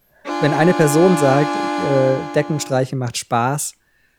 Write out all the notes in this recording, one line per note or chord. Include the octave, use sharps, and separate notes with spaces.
D4 F4 G#5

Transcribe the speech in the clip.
wenn eine Person sagt, äh, Deckenstreichen macht Spaß,